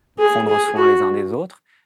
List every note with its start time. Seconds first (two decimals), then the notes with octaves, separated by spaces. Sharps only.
0.19 G#4
0.48 G#4
0.77 F#4